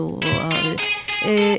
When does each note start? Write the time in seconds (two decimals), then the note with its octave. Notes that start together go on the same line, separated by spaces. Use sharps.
0.23 E4
0.52 F4
0.80 G#4
1.10 G#4
1.38 A4